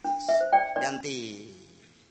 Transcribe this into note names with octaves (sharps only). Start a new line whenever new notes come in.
D4
E5
C5
D5 G5
D4 D5